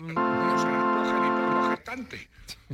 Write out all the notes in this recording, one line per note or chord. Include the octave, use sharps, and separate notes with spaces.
A3 C4 F4